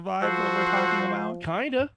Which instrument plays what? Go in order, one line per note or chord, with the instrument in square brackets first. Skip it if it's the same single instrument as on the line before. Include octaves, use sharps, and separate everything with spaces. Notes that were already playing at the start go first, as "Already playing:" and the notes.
[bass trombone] F3 [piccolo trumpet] F#4 [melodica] A4 F#5 [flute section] C5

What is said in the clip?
vibe that we're talking about? Kinda,